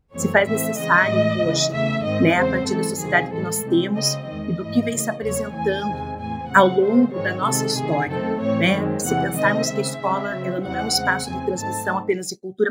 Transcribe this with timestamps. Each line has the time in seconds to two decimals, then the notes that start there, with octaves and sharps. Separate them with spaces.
0.14 F#2 E3 A3 C4 C#5
0.46 A2 E3 A3 C4 E5
0.78 C#3 E3 G#3 C4 D#5
1.09 A2 E3 G#3
1.41 E2 C#3 E3 G#3
1.73 E2 C#3 E3 A3 E5
2.05 G#2 D#3 G#3 C4 D#5
2.36 E2 C#3 G#3 C4 C5
2.68 F#2 E3 G#3 A4
3.00 E2 C3 D#3 F#3 C4 G#4
3.32 A2 E3 G#3 A4
3.65 C3 E3 G#3 C4
3.95 C#3 F#3 C4 D#5
4.27 E2 D#3 G#3 D#5
4.59 G#2 E3 A3
4.92 C#3 E3 A3
5.23 E2 C#3 F#3 A3 C4 C#5
5.54 E2 C#3 E3 C4 G#5
5.87 E2 C3 D#3 G#3 C4
6.19 A2 E3 C4 G#5
6.50 C#3 G#3 C4 F#5
6.82 C#3 G#3 C4 C5
7.13 G#2 D#3 G#3 C4 C#5
7.45 C3 D#3 G#3 A4
7.77 C3 D#3 A3 G#4
8.10 F#2 D#3 A3 C4 A4
8.41 A2 E3 C4 C#5
8.73 F#2 D#3 G#3 C4
9.04 E2 C3 E3 G#3 F#5
9.37 C3 D#3 G#3 C4 D#5
9.68 C#3 G#3 C4 E5
10.00 C#3 G#3 C4
10.32 C#3 F#3 C4
10.63 E2 C#3 E3 C4 F#5
10.95 C#3 G#3 C4
11.27 E2 C#3 F#3 A3 C4 G#5
11.59 G#2 D#3 A3 C4 A5